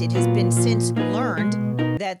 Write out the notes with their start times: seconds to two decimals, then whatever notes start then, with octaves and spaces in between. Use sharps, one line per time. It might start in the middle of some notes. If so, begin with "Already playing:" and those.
Already playing: A#2
0.15 F#3 B3 F4
0.57 F3
0.96 A#3 D#4 G#4 B4
1.37 B2 G#3
1.79 D#4 A#4